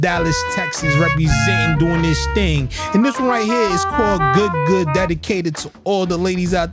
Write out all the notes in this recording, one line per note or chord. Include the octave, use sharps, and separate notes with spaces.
B4
C2 C#5
A2 F5 G#5
C#2 A#4
D#4
A#3
C5
G4
E4
G4
D4
G4
F4
B4
D#4